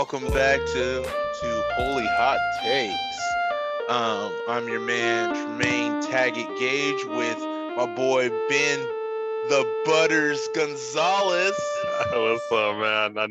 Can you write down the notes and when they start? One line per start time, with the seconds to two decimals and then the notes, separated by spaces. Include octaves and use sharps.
0.20 A4
0.50 A#4
0.80 C5
1.10 D5
1.40 D5
1.70 F5
2.00 F5
2.30 F5
2.60 G5
2.90 G5
3.20 F5
3.50 D5
3.80 A#4
4.70 G4
5.00 F4
5.30 D4
5.59 D4
6.05 D#4
6.49 G4
6.79 G4
7.09 D#4
7.39 D#4
7.69 F4
8.29 A4
8.59 A#4
8.89 A4
10.98 D5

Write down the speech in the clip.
welcome back to to Holy Hot Takes. Um, I'm your man Tremaine Taggett Gage with my boy Ben the Butters Gonzalez. What's up, man?